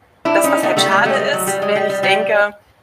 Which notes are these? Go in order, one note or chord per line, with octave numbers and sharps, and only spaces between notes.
D4 E4
C#4 D#4
A3 B3
G3 A3
G#3
G3 A3
G#3
G3
F#3
G3
G#3
G3
G3
G3